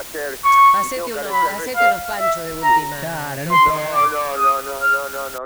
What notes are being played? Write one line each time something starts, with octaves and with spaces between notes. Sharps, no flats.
C#6
B5
F5
E5
A#5
C6
D6
D#6
F6